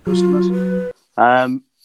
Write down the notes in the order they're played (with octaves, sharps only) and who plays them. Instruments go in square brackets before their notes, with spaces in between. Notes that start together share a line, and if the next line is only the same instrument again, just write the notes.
[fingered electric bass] F#3 [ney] F4
[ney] B4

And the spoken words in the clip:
customers. Um,